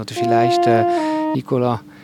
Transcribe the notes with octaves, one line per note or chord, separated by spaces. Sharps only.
F4
D#4